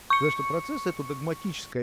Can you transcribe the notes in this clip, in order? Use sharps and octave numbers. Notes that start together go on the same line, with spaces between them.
C#6 C#7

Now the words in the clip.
Потому что процесс это догматическое.